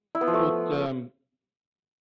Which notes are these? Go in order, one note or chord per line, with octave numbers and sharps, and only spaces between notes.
E4
B3
F3
A3